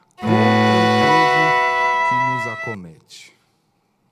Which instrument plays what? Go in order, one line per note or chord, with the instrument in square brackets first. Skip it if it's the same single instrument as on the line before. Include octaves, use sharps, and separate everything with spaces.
[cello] A2 [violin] F#4 B4
[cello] E5 [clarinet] B5